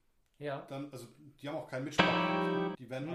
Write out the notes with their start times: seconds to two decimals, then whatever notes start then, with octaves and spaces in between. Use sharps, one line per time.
1.99 F3 G3 D#4 E4 G4 C#5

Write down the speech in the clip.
ja. Dann, also die haben auch kein Mitspracherecht, ne? Die werden mhm.